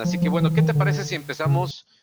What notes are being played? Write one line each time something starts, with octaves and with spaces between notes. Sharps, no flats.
F3
F3
E3
D#3
D3
C#3